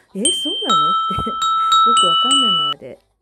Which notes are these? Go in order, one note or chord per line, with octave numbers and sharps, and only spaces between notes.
G7
E6
E6
E6
F#7
F#7